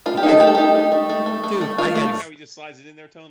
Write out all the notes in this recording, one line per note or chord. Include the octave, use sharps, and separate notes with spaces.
A3 F4
G4
D#4
A4
A3 G4
A4
D#4 G4
D#4
A3
A3
A3
A3
A3
A3 F4
A3